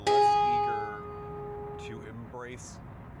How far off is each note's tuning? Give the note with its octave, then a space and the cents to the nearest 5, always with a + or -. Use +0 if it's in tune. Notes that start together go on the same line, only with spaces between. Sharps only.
G#4 -10